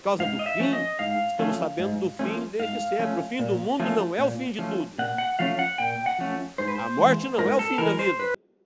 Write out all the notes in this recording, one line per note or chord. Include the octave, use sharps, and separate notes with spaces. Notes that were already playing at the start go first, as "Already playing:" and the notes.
G#2 F5
D#5
E5
F3 A3 C#4
D#5
G#2 F5
F3 A3 C#4
G#2
F3 A3 C#4
G#2 F5
F3 A3 C#4
A#2
F3 A3 C#4
A#2
F3 A3 C#4
A#2 F#5
F#5
F3 A3 C#4 F5
F#5
A#2 G5
F#5
F3 A3 C#4
G#2 C5
B4
C5
E3 G#3
G#2 A#4
A4
E3 G#3 A#4
C5
B4